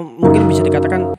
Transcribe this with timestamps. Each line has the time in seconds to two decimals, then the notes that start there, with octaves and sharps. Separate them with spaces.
0.23 F#2 C#3 F#3 D#4